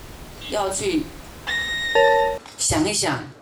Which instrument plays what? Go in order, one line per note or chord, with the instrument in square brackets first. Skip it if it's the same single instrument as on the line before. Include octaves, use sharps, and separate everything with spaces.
[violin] A#6
[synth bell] A#4 A5 A6 [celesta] C#5